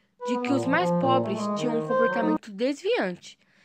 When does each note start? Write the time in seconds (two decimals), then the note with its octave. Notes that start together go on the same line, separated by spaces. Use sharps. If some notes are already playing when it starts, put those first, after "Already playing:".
0.22 B4
0.35 B3
0.49 A#2
0.64 F3
0.77 F3
1.01 A#2
1.23 A3
1.35 G#3
1.58 D#3
1.89 C5
2.08 F#3
2.22 D#4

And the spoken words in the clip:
de que os mais pobres tinham um comportamento desviante